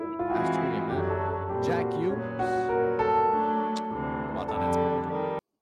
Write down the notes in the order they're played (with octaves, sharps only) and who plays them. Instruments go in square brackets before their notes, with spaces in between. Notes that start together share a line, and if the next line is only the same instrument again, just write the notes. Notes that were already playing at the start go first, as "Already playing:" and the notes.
Already playing: [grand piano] E4
F4
[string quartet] E3 G#3 C4 E4 G#4 [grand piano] F#4
[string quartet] F#2 D3 F#3 [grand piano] G4
[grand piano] A4
A4
[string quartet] A#2 G3 C4 [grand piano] G4
[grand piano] F#4
[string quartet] A#2 F#3 B3 [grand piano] C#4
[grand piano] F#4
[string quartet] A#2 F#3 B3 [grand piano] A#4
[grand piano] A4
[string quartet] F#3 A3 D4
D2 C3 E3
[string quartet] F2 D3 G3 [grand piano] A4
[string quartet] D#3 G3